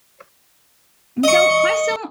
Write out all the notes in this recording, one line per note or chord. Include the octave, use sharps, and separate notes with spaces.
D#5 C#6